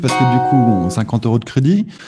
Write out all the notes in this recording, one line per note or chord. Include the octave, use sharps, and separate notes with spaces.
D#4 F#4 C5 F#5